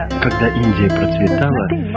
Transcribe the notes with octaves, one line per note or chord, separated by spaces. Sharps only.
C4
F4
C4
E4
E4